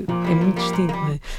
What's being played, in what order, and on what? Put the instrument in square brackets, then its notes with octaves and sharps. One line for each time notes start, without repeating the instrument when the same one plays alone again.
[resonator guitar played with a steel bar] A#2 [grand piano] F3
[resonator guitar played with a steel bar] G3 A#3
A#2
G3 A#3
A#2
A#3
G3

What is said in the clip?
é muito distinto, não é?